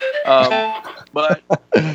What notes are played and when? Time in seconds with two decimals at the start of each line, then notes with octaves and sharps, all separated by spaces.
0.00 C5
0.13 D5
0.24 E5
0.38 F5
0.50 A3 G5
0.62 A5